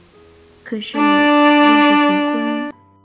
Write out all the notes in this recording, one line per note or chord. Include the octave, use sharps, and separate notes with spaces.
D4 D5